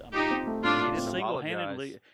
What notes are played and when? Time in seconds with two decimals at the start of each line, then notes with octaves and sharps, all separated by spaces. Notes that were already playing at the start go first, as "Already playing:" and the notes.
0.13 D#4 F4 G4
0.31 C4
0.47 A3
0.63 A2 D4 F4
0.80 F4
0.97 C4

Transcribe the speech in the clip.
I mean, He didn't single-handedly apologize.